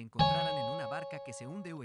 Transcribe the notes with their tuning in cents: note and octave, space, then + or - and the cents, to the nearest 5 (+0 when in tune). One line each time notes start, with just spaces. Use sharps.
C#5 +0 G#5 +0